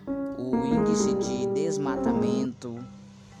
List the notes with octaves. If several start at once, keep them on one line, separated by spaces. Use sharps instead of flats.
C#4
A#3
A#3
G#3
G3
G3
C#4
C4
A#3
G#3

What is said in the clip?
o índice de desmatamento,